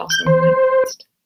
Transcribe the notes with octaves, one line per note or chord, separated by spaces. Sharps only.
G6
C5